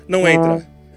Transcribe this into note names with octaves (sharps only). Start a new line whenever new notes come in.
E3